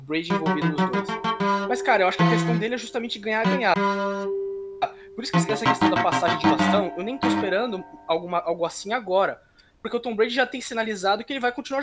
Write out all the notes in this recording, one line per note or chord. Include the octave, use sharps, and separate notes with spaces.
G3
F#3
E3
F#3
G3
A3
A3
G3
E3
F#3
G3
E3
C#3
B2
G2
A2
B2
A2
G2
F#2
G2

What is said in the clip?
Brady envolvido nos dois. Mas, cara, eu acho que a questão dele é justamente ganhar-ganhar. Por isso que essa questão da passagem de bastão, eu nem tô esperando alguma, algo assim agora. Porque o Tom Brady já tem sinalizado que ele vai continuar